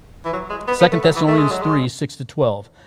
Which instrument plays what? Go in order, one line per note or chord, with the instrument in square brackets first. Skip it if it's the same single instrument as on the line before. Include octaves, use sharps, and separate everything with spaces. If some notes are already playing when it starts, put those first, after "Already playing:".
[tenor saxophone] E3
F#3
G#3
B3
B3
A3
F#3
E3
A3
G#3
F#3
G#3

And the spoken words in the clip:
2 Thessalonians 3 6 to 12.